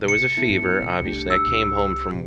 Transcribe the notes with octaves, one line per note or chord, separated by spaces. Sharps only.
C#7
E6